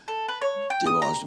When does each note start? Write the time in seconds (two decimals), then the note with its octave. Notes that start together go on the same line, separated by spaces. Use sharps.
0.08 A4
0.28 B4
0.42 C#5
0.70 G5
0.86 D#6
1.02 A#5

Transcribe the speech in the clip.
det var også